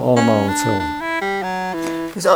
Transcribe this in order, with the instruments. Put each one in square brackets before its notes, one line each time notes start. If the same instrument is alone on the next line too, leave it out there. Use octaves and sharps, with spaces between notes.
[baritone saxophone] C#4
D4
D4
E4
G3
F#3
E3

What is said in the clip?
allemaal hetzelfde. Dus